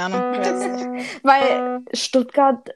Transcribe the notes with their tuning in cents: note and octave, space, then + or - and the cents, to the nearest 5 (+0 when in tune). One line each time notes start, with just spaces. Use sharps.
B3 +10
B3 +15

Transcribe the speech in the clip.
Ahnung. Weil Stuttgart,